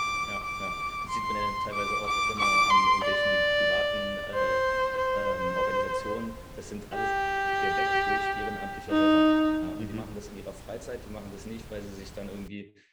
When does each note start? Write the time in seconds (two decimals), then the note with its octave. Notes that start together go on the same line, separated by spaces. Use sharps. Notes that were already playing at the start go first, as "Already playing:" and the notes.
Already playing: D6
0.43 D6
1.09 C6
1.73 D6
2.06 D6
2.39 D6
2.70 C6
3.04 D5
4.34 C5
4.98 C5
6.94 G4
8.89 D#4